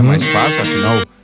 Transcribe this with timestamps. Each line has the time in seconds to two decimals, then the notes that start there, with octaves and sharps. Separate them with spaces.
0.22 D#3
0.64 A#3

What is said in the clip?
mais fácil, afinal,